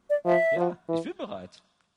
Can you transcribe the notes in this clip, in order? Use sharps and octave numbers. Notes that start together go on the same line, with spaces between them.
D5
F3 E5
F3
E3